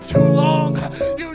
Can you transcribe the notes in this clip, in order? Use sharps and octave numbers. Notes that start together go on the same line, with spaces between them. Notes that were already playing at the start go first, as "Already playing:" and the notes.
C#3 E3 A3 C#5
C#5